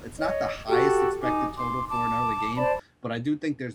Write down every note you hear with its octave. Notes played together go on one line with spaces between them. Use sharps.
C#5 D#5
F#4 G4 A4
D#4 G#5 D6
C6 D6
A5 D6
C5 D5 A5 B5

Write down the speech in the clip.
It's not the highest expected total for an early game, but I do think there's